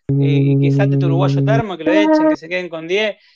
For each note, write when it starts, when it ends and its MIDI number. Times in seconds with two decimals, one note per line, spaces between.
0.09 1.60 49
1.86 2.34 63